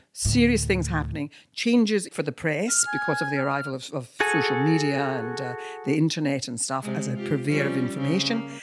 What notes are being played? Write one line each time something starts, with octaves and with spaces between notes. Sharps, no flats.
D2 A2
F6
G#5
F6
F#4 G#4 A4 G#5
C3 G#3
F4 G4
F3 G3 C#4
C#3 C4
A#3